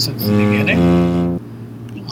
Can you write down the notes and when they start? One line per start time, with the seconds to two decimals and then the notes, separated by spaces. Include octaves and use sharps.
0.23 G#2
0.73 F2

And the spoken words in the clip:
since the beginning. Thank